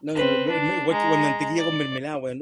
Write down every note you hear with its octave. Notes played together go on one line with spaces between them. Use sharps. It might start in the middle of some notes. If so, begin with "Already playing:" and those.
C4 B4
D4
G#3 A#5
D5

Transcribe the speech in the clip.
No, igual que con mantequilla con mermelada, weón.